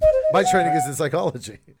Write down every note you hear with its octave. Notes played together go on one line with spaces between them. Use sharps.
D#5
C5
D#5
B4
F#5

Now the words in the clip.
my training is in psychology.